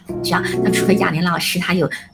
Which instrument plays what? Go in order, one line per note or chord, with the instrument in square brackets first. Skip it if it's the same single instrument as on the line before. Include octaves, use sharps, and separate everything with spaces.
[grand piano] B1 [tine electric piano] F4
[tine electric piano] F#4
[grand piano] B2 F#3 A3 C#4 [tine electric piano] F#4
[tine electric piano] F#4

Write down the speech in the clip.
只要那除非亚玲老师他有